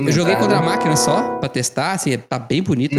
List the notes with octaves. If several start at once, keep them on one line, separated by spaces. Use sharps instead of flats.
A1 C3 A#3 E4 F#4 B4